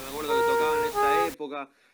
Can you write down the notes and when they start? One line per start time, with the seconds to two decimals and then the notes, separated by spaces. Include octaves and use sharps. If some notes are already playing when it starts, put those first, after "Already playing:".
0.29 A#4
0.94 G#4